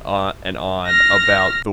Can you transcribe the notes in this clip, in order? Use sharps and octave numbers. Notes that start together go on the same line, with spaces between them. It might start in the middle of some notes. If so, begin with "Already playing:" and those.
F6 A#6